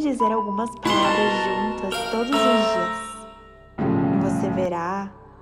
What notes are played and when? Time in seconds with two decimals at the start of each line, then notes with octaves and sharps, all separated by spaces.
0.20 B5
0.86 B2 E4 F#5 C6
1.03 B2 A#4 A5
1.92 A#4 F5 G5
2.33 A3 C4 A#5 E6
3.78 B1 A2 C#3 F3 G3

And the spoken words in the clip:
dizer algumas palavras juntas todos os dias e você verá